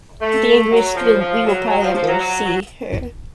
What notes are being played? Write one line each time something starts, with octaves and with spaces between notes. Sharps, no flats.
A3
F#3
F3
F3
F#3
F#3
F3
F3
F#3
F#3
F#3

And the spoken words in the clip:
The angriest we, we will probably ever see her.